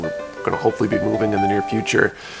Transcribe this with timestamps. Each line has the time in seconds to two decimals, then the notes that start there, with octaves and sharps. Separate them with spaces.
0.03 B4 D5
0.19 D4 C5
0.37 G4 B4
0.53 D4 B4
0.69 B4 C5
0.86 D4
0.92 D5
1.03 G4
1.14 E5
1.21 D4
1.36 B4 G5
1.54 D4
1.71 G4
1.87 D4